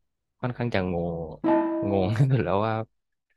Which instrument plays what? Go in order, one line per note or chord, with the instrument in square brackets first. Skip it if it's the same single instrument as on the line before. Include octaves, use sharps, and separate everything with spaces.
[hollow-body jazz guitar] E4 D#5 A5